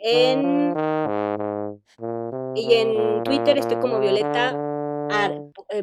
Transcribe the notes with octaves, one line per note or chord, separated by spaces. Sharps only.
D#3
F3
D#3
G#2
G#2
A#2
C3
C3
A#2
A#2
A#2
C3
D3
D3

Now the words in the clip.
en, y en Twitter estoy como Violeta, eh,